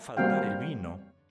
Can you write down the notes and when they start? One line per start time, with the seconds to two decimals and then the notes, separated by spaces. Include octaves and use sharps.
0.17 G3 A#3 C4 F#4 F5 G5